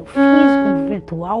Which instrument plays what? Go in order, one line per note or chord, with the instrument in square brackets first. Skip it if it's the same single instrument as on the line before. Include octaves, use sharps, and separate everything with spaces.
[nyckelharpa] C#4